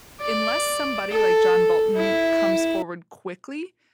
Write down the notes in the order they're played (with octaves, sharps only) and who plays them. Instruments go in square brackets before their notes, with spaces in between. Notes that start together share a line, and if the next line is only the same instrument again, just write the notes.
[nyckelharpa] D5
A4
E4